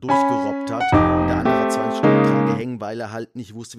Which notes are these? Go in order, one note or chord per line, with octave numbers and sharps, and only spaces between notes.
C#4 G#5 B5
F#5
F1 F2 D#4 D6
A3 C4 G4
C#3 G#3 A#3 D#4